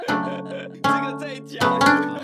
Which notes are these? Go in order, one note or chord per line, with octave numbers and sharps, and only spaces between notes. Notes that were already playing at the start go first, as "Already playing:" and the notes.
C#3 F#3 A3 D4
D3 A3 C#4
C#3 F#3 A3 B3
C#4
D4